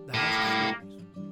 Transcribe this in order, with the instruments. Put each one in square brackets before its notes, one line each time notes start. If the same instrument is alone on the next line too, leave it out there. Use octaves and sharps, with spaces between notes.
[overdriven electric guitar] A2 [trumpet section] A#3